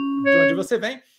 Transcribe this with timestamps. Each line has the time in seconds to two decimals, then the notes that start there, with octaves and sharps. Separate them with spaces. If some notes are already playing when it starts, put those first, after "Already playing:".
Already playing: C#4
0.26 C#5